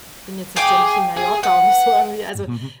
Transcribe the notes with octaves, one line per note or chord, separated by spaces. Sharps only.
G#4 F5 G5 D6
G#4
B4 F#5